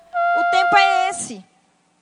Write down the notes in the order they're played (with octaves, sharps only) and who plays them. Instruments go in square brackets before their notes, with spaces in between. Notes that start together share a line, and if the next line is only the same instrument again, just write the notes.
[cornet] F5